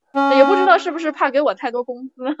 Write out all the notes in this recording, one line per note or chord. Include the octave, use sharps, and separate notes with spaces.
C#4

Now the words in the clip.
那也不知道是不是怕给我太多工资，